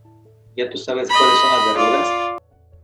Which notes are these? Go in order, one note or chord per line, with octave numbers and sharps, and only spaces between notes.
D#5 B5
F4 D5